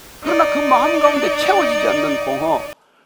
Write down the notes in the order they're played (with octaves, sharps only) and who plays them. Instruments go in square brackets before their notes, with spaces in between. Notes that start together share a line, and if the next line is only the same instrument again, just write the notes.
[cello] D#4 D5